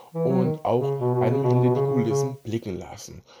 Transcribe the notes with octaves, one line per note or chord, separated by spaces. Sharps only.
E3
F#3
D#3
C#3
B2
B2
C#3
B2
B2
B2
C#3
C#3
C#3